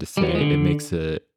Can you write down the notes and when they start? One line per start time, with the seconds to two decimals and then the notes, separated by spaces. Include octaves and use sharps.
0.17 G3
0.23 F#3
0.29 F3
0.35 G#3
0.41 D3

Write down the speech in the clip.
to say, it makes it